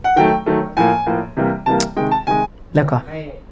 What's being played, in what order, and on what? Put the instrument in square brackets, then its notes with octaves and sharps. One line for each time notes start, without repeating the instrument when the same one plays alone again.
[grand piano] F#5
D#3 F#3 A3 G5
D#3 F#3 A3
A2 F3 A#3 G#5
A2 F3 A#3
C3 E3 G3 A#3
C3 E3 G3 A#3 A5
C3 D#3 G#3 G5
A5
C3 D#3 G#3 G#5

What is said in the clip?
ของนักศึกษาด้วยแล้วก็ให้